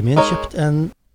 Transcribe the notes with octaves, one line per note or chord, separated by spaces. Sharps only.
G#3 D#4 A#4 C#5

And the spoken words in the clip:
min kjøpt en